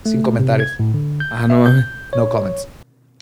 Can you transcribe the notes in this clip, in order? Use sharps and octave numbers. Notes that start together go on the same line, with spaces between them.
A3
C3
G#6
A2
D3
G6
E5
G6
C#5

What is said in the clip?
sin comentarios. Ah, no mames. No comments.